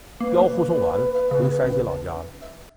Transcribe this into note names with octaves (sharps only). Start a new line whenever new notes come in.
A#3 B4
C#3
A1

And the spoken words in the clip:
镖护送完了，回山西老家了。